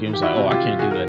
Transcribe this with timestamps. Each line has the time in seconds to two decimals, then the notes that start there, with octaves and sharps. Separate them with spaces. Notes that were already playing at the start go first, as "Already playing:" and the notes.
Already playing: D#3 E3
0.13 G4
0.22 E4 F#4
0.37 C3
0.51 F4 G4
0.79 D#3 F#4 G#4
0.91 A#4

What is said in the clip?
He was like, "Oh, I can't do that.